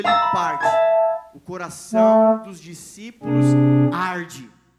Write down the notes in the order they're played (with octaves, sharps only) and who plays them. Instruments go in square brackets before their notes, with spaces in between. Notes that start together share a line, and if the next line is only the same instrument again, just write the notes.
[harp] F5 A#5 E6 A6
B5
E5 A5 G#6
[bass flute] A3
[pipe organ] C3 D4 G#4